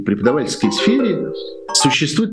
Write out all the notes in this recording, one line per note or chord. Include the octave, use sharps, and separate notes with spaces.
G#4 B4 G#5
E4 F4 G5 C6
G4 C5 C#6
A#4 B4 C#5
D5 A#5 C#6
D5 G5 A5 C#6 D#6